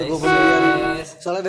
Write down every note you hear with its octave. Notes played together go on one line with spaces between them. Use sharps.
E4 F#4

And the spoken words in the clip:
teguh pendirian. Soalnya